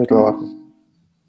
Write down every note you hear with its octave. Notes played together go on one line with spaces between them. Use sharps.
C4
A3
D#4